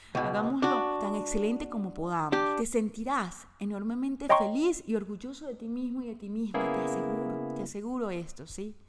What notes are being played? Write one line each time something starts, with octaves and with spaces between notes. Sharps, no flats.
C#2 B2
D4 F#4
D4 G4
C#5 D#5 G5 A#5 C6 C#6
C#3 A#3 B3 E4 G#4